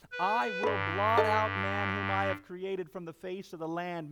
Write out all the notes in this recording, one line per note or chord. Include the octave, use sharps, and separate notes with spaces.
B4
G2 B4 D5
A4 D#5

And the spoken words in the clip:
I will blot out man whom I have created from the face of the land,